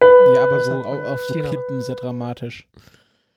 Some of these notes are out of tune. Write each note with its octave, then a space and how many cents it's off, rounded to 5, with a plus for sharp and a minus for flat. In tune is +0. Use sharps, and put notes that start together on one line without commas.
B4 +10